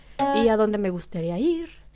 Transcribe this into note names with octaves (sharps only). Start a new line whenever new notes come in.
C#4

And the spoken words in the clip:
y a dónde me gustaría ir